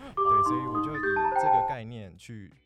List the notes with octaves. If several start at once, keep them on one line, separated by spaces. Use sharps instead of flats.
G4 D6
D#4 C6
D#4 D#6
A6
G4 G6
A5
A#5
C5 G5
A5